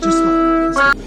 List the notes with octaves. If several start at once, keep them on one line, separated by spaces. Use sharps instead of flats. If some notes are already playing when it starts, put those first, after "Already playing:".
E4
C#4 C#6 F6 G#6